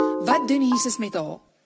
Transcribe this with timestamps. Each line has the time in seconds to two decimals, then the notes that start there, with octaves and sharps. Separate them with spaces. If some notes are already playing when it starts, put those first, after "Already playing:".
Already playing: D#4 F#4 A4 C5 C6
0.31 B5
0.72 C6